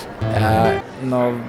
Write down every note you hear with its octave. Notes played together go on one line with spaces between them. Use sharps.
A2
G#2
F2
G4